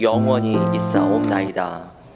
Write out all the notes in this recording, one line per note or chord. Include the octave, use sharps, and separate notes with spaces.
A2
F3
D4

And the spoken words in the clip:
영원히 있사옵나이다.